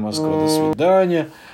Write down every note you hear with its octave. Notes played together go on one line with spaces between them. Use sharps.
D#3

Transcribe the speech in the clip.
Москва, до свидания»,